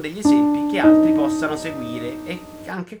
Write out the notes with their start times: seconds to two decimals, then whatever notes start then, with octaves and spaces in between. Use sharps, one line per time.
0.25 D4
0.84 D#4